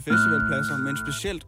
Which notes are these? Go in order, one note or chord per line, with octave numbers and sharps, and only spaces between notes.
A2 F6 F#6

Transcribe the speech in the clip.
festivalpladser, men specielt